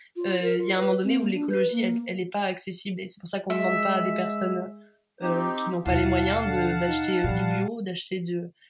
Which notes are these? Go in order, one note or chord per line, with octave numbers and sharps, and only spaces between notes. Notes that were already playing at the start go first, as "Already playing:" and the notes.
F4
A#4
F4
B4
C4
A#3
D4
B4
A#3
G#3 E5
C4 D#4 G4
D#2 B2 E4 F5 F#5 A5
D3
D#4
A#2 G3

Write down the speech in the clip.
Il y a un moment donné où l'écologie, elle n'est pas accessible. Et c'est pour ça qu'on ne demande pas à des personnes euh, qui n'ont pas les moyens d'acheter euh, du bio, d'acheter de,